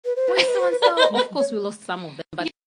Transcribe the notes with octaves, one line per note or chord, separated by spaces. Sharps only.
B4
C5
B4
C5
B4
C5
B4
D5
D#5
C#5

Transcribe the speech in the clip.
wait, so and so. Of course, we lost some of them, but